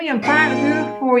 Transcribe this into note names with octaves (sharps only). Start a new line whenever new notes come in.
A#2 G#3 G5